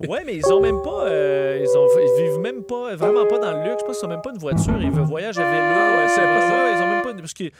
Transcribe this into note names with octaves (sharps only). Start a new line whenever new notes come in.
G4 C#5
B4
G#3 G#4 D#5
G#2 E3
G1 F2 A2 A3
F2 C#4
D#3
F4 D5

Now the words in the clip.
Ouais, mais ils ont même pas, euh, ils ont, ils vivent même pas, vraiment pas dans le luxe. Je pense qu'ils ont même pas une voiture. Ils voyagent à vélo. Ah ouais, savais vrai- ouais, ouais, ils ont même pas, parce que